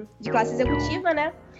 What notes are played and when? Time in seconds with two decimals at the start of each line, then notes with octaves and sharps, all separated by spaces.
0.26 F#2 D#3
0.65 C#2 A2 D4 B5